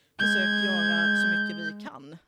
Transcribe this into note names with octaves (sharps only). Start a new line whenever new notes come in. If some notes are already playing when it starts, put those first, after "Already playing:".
G#3 G6 G#6